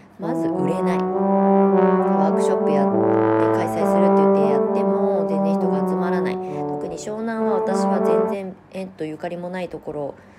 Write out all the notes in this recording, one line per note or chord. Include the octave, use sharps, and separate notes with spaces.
E3
F#3
G3
F#3
G3
A3
G3
A2
G3
A3
G3
G3
G3
F#3
D3
A3
G3
A3